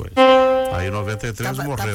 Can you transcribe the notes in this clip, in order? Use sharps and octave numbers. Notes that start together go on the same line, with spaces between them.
C4